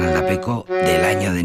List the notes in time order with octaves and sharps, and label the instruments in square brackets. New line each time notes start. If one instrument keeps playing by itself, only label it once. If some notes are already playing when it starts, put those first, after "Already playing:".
Already playing: [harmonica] F#3
F#3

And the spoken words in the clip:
Aldapeco del año de